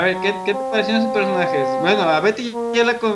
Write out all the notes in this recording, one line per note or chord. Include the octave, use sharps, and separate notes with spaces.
F#3
C4
C4
A#3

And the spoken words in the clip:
ver, ¿qué, ¿qué, te parecieron esos personajes? Bueno, a Betty ya la,